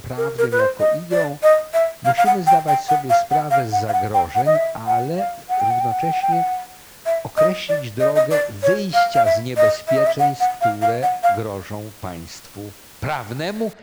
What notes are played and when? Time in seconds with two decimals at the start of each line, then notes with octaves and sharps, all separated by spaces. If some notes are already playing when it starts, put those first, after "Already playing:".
0.17 A#4
0.38 A#4
0.52 B4
0.60 C5
0.80 D#5
1.11 D5
1.43 D#5
1.74 E5
2.05 F5
2.17 F5
2.26 F#5
2.47 G5
2.68 G5
2.89 F#5
3.10 F5
3.31 F#5
3.51 F5
3.72 F#5
3.89 F5
3.93 F#5
4.14 G5
4.35 F#5
4.46 D#5
4.55 E5
4.87 F#5
5.18 F5
5.49 F#5
5.60 G5
5.70 F#5
5.80 G5
5.91 F#5
6.01 G5
6.12 F#5
6.22 G5
6.32 F#5
7.06 E5
7.37 D#5
7.69 D5
8.00 D#5
8.16 D#5
8.31 D5
8.63 C#5
8.94 F5
9.14 F5
9.25 E5
9.57 D#5
9.88 E5
9.97 D#5
10.06 E5
10.19 F#5
10.40 F#5
10.61 F5
10.82 F5
11.03 F#5
11.23 F5